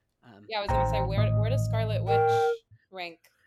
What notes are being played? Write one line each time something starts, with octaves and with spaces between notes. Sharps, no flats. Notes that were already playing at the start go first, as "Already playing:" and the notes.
A1 D#3 C5 G5 A#5
A2 D#5
A#4 G5